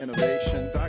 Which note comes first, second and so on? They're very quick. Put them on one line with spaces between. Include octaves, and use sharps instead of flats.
G#5 B4 E5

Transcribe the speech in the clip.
innovation. I